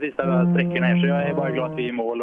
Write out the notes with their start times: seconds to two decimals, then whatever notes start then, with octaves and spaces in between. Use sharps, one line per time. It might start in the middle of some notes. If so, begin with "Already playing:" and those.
0.23 F3
0.70 F3
1.17 D#3